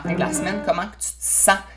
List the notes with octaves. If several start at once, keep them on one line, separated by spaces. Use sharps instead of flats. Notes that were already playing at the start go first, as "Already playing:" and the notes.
F3
F#3
D#4
D4